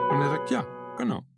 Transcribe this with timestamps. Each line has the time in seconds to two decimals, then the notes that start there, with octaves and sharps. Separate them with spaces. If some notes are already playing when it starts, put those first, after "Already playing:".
Already playing: B2 F#3 B4 C#5
0.10 G#4